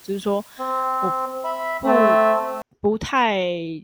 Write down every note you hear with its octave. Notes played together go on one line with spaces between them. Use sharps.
C4
E5 B5
A3 C4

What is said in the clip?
只是说我不不太